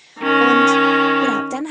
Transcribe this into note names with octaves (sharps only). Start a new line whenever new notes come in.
D#3 C#4